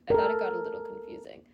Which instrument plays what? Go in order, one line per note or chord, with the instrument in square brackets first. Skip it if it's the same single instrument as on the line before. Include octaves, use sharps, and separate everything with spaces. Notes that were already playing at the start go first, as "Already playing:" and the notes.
[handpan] A4 A#4